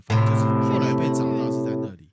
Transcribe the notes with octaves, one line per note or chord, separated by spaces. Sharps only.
A2 C3